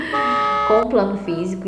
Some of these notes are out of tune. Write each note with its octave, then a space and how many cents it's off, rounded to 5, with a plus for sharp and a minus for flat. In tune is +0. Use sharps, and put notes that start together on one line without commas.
G#4 +30 D5 -35